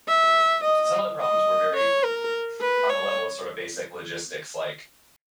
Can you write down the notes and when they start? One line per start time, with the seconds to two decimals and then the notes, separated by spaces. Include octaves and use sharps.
0.08 E5
0.65 D#5
1.21 D#5
1.77 C#5
2.05 A#4
2.61 B4
2.89 C#5